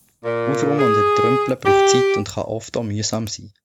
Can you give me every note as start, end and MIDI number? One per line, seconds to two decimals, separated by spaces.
0.24 0.73 46
0.79 1.47 68
1.65 2.16 67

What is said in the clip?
Aufräumen und entrümpeln braucht Zeit und kann oft auch mühsam sein.